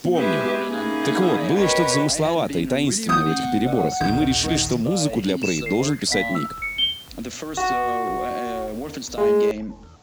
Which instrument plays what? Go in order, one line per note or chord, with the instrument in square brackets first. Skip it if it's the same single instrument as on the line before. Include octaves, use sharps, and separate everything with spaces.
[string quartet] G#3 E4 G4 B4 E5 G#5
A#3 C#4 D#4 E4 G#4
F#4 A#4 B4 C#5 D#5 G5
[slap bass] A3 [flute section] F#5 [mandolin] D#6 G6
[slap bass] A#1 D#2 [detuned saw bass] D#3 [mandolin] G6
[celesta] E7
C7
B6
E6
C#7
G7
[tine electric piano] F#4
G#3